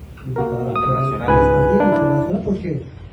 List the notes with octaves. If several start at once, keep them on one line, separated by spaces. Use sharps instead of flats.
A#3 F#4 A#4
D#6
C#2 G#2 B4 G#5
A#3 D4
E4 D5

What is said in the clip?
invitar fuera del país también internacional porque